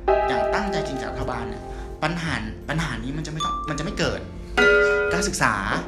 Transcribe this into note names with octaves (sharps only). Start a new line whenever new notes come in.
G4 D#5 E5 G#5
D6
B3 G#4 D5 F6 B6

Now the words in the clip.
อย่างตั้งใจจริงจากรัฐบาลเนี่ยปัญหาปัญหานี้มันจะไม่ต้องมันจะไม่เกิดการศึกษา